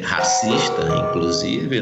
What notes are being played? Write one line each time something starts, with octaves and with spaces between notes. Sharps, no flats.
C5 E5 F#5 A#5 B5
F4 F#4 G#4 A#4 B4 G5
G#4 D#5 D6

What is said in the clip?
racista, inclusive,